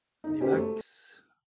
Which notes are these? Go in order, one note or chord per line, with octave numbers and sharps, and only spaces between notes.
D#4
C#4 G4 C5
A3